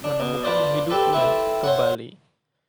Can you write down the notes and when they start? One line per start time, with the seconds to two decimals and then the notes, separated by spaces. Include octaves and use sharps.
0.04 D4
0.20 B2
0.43 D4 F4 B4 C5 D5
0.90 C4 G4 A4 B4
1.13 A3 C4 E4 B4
1.64 C5 C#5 F#5